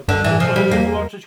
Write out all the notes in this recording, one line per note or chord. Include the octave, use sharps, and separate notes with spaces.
G2 D3
A2 E3
C3 F3
A#2
G3
A2
E2 A#3